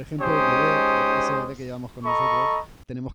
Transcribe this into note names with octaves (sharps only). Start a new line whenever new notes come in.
G#3 C#4 D#4 G4 C5 D#6
A4 D#5 A#5 B5 C#6